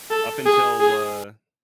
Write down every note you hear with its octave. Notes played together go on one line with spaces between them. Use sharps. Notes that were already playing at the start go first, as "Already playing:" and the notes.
A4
G#4
G#4